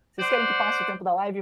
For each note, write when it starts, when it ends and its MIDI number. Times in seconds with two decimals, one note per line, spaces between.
0.19 0.91 72
0.19 0.91 74
0.19 0.91 78